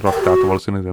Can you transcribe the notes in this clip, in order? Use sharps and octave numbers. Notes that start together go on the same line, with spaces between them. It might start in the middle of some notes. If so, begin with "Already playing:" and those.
G5
A#4
G4
F#4